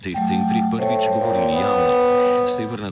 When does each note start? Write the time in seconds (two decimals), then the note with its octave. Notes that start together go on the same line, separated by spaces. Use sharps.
0.14 F#3 A3 G5
0.79 A3 C5 C#5 G5
1.20 A#2
1.54 B3